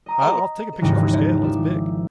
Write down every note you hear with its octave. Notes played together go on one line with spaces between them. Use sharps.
D#5 A#5 D#6
G#1 D#2 G#2 C#3 E3 F3
F3 D5 E5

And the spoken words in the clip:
I'll, Oh, I'll take a picture for scale. It's big.